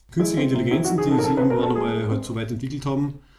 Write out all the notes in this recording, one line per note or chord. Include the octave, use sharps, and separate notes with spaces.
G#3 E4
C4
C3
C4 E4
F#4
D#3
G#4
D#3 A4
A#4
D#3 A4
B4
C4
A#4
C4 A4
G#3 G#4
G#3
C4